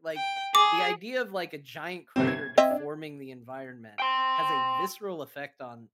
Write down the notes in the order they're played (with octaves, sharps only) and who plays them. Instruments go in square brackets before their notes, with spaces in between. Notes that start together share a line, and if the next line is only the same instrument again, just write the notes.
[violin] G5
[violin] G#4 [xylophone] D6
[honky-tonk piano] G1 C3 C4
G#6
[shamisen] C4 D#5 E5
[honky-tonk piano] D4
[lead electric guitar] G5 C6